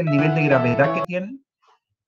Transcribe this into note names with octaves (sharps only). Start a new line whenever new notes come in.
E5
E3 F#5
A4 E5
E3 C#5